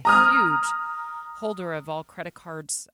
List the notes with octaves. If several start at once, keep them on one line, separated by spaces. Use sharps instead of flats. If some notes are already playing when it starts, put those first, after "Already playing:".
A#5 D#6 F6